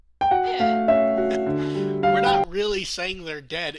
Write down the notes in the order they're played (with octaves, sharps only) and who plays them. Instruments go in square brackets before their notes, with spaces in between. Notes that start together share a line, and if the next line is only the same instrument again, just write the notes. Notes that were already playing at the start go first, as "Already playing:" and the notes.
[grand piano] G5
[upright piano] F#4 [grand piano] F#5
[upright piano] A3 [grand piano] F5
[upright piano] C#4 [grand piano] E5
[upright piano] F#4
D3
G3
[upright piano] G3 [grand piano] F5
[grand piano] G5